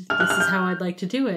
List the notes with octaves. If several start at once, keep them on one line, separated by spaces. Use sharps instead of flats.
F6
F#6
F6
G6